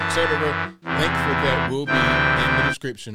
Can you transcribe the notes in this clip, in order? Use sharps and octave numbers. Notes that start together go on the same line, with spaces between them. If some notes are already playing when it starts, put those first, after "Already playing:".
Already playing: F#2 E3 A5
E2 C3 E3
D2 C3 E3 G5
G5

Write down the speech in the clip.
etc. Link for that will be in the description.